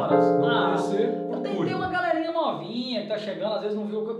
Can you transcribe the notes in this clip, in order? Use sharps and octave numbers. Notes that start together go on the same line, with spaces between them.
F3 D4 G#4 A4 C5 F5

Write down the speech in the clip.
horas. não Ah, conhecer, procure. tem uma galerinha novinha que tá chegando, às vezes não viu.